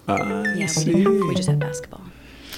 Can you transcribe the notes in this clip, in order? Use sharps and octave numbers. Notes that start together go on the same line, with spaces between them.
C7
A4
A6
C7
D#3
G3
G4
C6
F#3
D3
B4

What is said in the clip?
I yeah, we see. didn't have. We just had basketball.